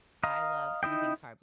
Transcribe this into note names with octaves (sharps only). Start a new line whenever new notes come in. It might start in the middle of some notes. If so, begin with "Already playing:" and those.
D#5 F5 A#5
D#4 E4 D#5 G5